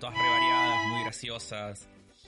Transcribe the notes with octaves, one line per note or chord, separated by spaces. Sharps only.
E4 G#5 B5